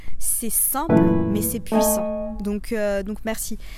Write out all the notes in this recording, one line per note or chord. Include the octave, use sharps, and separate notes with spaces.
F#2 A#2 E3 A3 E4 B4
A3 D#5 G#5